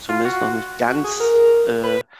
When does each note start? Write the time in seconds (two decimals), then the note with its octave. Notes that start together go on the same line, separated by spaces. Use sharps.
0.09 F4
0.25 F#4
0.89 F#4
1.04 G#4
1.20 A#4
1.84 B4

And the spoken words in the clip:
zumindest noch nicht ganz, äh,